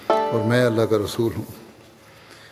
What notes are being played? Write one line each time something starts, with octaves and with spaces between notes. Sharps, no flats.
G3 A3 D4 A4 E5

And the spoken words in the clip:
اور میں اللہ کا رسول ہوں۔